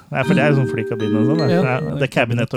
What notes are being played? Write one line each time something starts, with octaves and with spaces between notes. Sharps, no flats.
A#3 D#4 G4
A#3 D#4 G#4
G#4
A#4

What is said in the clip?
Nei, for det er sånn flykabin og sånn. Ja, The Cabinet cabinet.